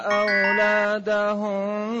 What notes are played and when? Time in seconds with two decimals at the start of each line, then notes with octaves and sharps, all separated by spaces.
0.10 C#6 A#6 C#7
0.28 F#6 G#6 B6
0.44 A#5
0.62 A#5